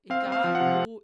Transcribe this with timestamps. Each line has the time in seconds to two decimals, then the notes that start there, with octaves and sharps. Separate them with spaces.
0.10 C4 F5
0.27 C4
0.32 F5
0.44 F3
0.55 F#5
0.60 C3